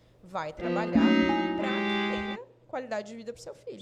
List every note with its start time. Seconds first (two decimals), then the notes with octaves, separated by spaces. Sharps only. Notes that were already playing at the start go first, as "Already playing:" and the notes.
0.58 F3 B3
0.95 F#3 A3 A#3 C#4 D#4
1.26 E4 G#5
1.58 G#3 G4